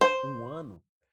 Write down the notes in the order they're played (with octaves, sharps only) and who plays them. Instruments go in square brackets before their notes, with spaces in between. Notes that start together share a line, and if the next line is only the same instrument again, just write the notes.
[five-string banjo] C5